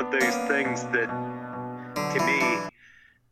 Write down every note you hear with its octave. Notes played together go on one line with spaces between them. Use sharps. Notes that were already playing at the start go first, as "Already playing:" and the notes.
Already playing: B3 D4
A#3 B3 C#4
B2
B2
B2
D3 F#3
E3
E3 D4